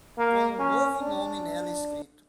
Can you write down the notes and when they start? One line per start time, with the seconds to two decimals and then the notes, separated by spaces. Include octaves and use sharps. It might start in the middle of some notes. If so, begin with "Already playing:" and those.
0.18 A#3
0.59 C#4
1.01 D4